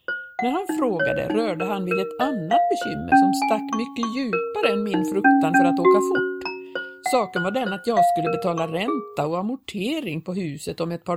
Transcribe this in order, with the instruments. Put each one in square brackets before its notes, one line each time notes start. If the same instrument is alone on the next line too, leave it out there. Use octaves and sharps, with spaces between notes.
[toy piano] C5
F#5
D#4
C#5
D#4
A#4
A#4
D#5
F5
C5
C#4
G#5
C#6
C#6
A#4
A#4
D#4
C#4
C#4
F#4
C5
A#5
C5
F#5
C5
C5
F5
A#4
C#6
G#4